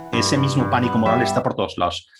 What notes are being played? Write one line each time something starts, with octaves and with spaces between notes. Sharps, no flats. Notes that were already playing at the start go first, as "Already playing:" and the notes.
Already playing: E3 F#5
G2
G2
G2
B3
G3 E5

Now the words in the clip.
ese mismo pánico moral está por todos lados.